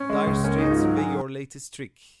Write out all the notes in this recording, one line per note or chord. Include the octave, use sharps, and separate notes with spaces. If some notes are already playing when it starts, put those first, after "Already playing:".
Already playing: C#4
G#3
C#2
A#3 C#4
G#2 D#4
F4
F#3
A#4
G#4